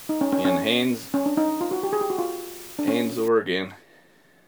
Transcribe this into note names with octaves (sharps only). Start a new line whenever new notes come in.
D#4
C#4
C#4
C#4
C#4
D4
D#4
F4
F#4
G4
G#4
G4
F#4
F4
D4
C#4